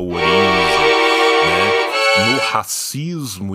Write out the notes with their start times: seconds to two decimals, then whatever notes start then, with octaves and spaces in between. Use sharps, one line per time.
0.13 E4 F#4 G4 A#4 D5 C#6
1.90 A4 C#5 G5 E6 F#6 C#7